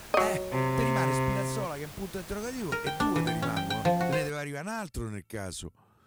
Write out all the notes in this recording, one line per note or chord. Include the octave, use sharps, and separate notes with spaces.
F#3 D#5
C3
A#4
G5
D4
E3
G5
C#4
G5
G5
F3
F#4
C5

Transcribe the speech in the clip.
Eh, ti rimane Spinazzola che è un punto interrogativo e due ti rimangono. Ne deve arrivare un altro nel caso.